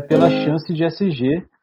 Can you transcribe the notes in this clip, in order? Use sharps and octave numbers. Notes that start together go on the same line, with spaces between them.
D#3 G#3 C4 G#4